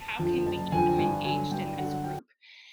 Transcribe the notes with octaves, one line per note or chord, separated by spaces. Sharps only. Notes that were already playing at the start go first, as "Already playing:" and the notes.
Already playing: A5
F2 D3 F3
F#1 A5
F2 D3 F3 G#5
G2 G#5
D3 F#3 G#5
G2 G5
D3 F#3 F#5
G5